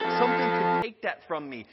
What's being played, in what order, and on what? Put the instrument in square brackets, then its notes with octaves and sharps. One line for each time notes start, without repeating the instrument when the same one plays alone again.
[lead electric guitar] F3 A4